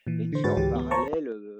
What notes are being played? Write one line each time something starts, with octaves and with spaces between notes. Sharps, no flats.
A#2 E3
D3 C5
G#2 F#4 G#4 B4 C#5 A6
C#2 D3 E3 G4
B3
C5 C#5 A5 A#5 C#6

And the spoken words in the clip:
et qui en parallèle